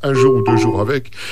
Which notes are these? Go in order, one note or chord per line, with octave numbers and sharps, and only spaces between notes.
G4
E4 F#5 A5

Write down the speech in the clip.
un jour ou deux jours avec,